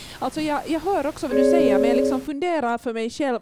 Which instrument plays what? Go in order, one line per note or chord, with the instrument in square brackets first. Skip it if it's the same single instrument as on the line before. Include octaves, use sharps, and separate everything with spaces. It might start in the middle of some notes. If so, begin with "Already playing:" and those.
[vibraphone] C4 G#4 C#5 D5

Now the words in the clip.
Alltså jag, jag hör också vad du säger, men jag liksom funderar för mig själv